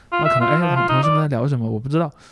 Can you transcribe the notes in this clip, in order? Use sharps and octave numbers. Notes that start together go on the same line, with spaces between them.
F4
E5
F4
F3
F4
D#4
D5